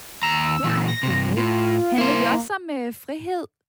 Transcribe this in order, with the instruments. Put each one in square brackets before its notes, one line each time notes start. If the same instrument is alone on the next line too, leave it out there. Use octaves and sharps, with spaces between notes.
[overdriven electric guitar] D#2 A#5 [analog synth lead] E6
[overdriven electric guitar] A#2 E3
[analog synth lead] A#6
[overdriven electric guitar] G2 C3
[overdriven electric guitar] A2 [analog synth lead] F4
[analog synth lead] A#3 [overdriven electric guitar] E4 C5